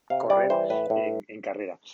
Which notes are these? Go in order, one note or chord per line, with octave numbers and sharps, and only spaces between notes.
C3 F5
G3 D5
E3 C5
A2 B4
A2